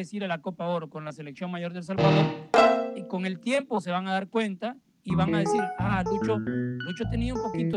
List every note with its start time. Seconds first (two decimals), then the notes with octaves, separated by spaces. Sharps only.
1.98 C2 A#2 D#3
2.54 A#3 C4 E5
5.10 E2
5.28 E3
5.46 G#4
5.59 F#5
5.80 A#1
6.06 A4
6.21 A2
6.47 B2
6.80 F#6
7.04 A1
7.35 A4
7.54 E3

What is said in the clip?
es ir a la Copa Oro con la selección mayor de El Salvador, y con el tiempo se van a dar cuenta y van a decir, ah, Lucho, Lucho tenía un poquito